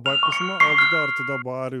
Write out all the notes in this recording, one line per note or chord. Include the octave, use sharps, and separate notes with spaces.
F6 F7
C#6
C#7
F6
C#6 C7
F6